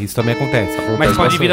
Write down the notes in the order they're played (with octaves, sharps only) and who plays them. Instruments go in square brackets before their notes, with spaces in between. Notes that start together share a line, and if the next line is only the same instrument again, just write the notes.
[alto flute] D#4 [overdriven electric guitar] A4
[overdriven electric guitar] C2 [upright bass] A2 D#3 [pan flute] E6